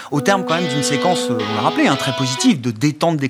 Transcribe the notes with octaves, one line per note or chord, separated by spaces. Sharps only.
B3
A3
B2 G#4
B3 B4 E5
F#4